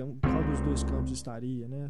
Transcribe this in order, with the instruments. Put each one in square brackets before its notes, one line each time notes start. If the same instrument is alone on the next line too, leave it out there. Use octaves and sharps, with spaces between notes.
[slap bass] C#2 C4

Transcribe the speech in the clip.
É Qual dos dois campos estaria, né?